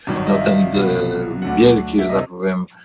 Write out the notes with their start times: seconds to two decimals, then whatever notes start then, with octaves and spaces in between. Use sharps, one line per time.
0.07 G#1 G2 D#3 F#3
0.16 C#5
0.26 D#5
0.33 E5
0.41 F5
0.75 C2 B2 F#3
1.42 D2 D3 F#3 F#5
1.99 E5
2.09 C3 D#5